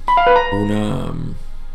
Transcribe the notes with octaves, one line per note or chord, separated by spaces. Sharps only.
B5
F5
B4
A#5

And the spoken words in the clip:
un